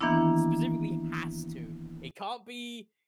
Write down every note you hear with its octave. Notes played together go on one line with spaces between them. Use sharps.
D#3 E3 A#3 B3 D4 E4